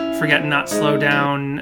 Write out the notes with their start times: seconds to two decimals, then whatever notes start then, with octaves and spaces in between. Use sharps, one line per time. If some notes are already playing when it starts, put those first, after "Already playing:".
Already playing: C#4 E4
0.30 F3
0.71 G#3 D#4
1.11 F3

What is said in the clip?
Forget and Not Slow Down